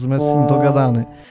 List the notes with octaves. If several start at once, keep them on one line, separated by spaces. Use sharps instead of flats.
D3